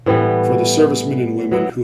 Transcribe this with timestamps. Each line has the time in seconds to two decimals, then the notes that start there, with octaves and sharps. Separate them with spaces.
0.06 A2 E3 G3 B3
1.52 F#3 B3 E4